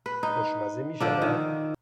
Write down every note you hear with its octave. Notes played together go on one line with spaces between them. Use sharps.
B4
D#4
D3 F3 D4
D#3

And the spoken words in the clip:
خوشمزه می شود.